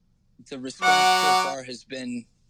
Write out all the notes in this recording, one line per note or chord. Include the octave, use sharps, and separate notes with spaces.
F#3 F#5 D6